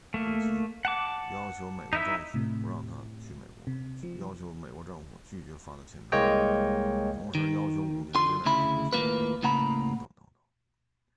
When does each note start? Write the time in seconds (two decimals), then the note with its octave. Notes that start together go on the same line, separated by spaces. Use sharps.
0.14 A3 A#3
0.85 F#5 A5 D6
1.93 D#4 E4 E5
2.34 A2 C3
3.67 C3
4.03 F3
6.12 C2 G#3 A#3 C#5 D#5 G5
7.35 D#3
8.15 D3 F4 C6
8.45 D2 C#3 E4 B5
8.93 D#2 A2 C3 A#3 F4 B4
9.43 A2 C#3 A#3 F#5 A#5 B5